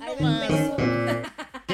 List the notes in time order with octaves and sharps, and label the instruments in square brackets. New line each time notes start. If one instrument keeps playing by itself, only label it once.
[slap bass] D#3 [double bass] C4
[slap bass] D#3 [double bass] C#4
[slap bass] A#2 [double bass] C4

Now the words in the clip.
no más. Qué